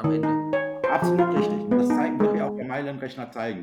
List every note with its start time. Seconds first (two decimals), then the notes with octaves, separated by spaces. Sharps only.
0.04 D#3
0.23 D#4
0.53 C#5
0.84 C5
1.02 F3
1.19 F4
1.37 G#3
1.71 B3
1.90 D#4
2.20 G#3